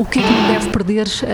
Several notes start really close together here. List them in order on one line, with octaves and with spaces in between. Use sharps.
G3 A4 E4 G#3 F4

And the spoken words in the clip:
o que é que não deve perder